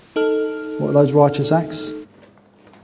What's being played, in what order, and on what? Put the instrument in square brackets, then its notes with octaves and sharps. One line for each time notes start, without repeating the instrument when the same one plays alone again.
[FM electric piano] D#4 A4 F6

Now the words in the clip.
What are those righteous acts?